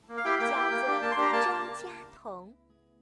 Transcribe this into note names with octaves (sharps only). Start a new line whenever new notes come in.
A#3
F5
E4 G4 G5
A#3 G5
E4 G4
A#3
D4 G4
A#3 A5
C6
D4 G4 A#5
A#3 A5